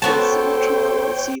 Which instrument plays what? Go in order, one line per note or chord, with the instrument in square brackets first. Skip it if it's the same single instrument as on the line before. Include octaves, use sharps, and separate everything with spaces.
[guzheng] B3 F#4 A5 [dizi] A4 [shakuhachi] C5 [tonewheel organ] C#5 G5